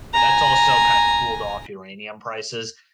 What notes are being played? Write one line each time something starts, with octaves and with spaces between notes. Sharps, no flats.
G#5 A#5